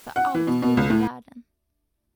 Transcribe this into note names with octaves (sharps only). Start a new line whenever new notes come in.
F#5
E3
B2
B2
C#2
A2